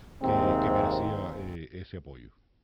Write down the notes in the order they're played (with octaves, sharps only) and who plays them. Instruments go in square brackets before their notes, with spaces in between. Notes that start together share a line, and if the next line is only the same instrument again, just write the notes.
[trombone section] D#2 G#2 C3 C4